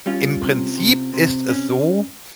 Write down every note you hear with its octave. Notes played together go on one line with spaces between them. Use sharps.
G3 C#4 F4
C3
C3
C3
C#4